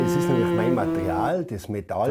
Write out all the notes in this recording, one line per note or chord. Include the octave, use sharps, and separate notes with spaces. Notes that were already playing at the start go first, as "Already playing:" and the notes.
Already playing: F3
E3